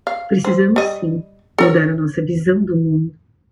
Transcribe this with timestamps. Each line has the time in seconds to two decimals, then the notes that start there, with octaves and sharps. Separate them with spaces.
0.07 F5
0.45 C5
0.76 G3 D#5
1.58 A4 A#4 C#5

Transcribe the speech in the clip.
Precisamos sim mudar a nossa visão do mundo,